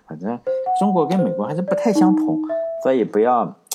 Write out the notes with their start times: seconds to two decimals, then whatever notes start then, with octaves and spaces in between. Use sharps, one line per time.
0.47 C5
0.66 F#5
1.19 C5
1.68 D5
1.95 D#4
2.49 E5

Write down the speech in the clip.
反正中国跟美国还是不太相同，所以不要